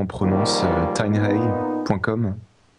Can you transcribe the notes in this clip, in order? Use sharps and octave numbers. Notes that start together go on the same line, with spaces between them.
C#2 D#3 F3 G3 A#3
A#2 B3 D#4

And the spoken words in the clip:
on prononce euh, tinyhay.com.